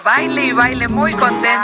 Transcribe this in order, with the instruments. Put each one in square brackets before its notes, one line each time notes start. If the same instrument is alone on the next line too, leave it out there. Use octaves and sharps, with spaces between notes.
[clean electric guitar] C3 [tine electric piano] E4 F4 [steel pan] G#4
[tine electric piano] G1 C2
[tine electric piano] C3 [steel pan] A3
[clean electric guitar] G3 [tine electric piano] G#4 F5 D#6
[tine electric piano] D4 G#4 [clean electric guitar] E4 A#4 A#5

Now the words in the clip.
baile y baile, muy contento.